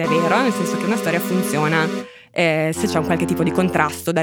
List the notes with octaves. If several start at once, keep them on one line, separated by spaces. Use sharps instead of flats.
G3 G#3 B3 B4 C6
F2